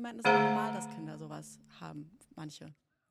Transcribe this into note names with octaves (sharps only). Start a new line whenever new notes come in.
D3 A3 G#4 C5 F5 A#5